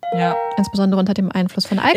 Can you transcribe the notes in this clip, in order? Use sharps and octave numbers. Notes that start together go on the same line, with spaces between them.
F5
A#4
G5
A#5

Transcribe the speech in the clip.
Ja. Insbesondere unter dem Einfluss von Alkohol.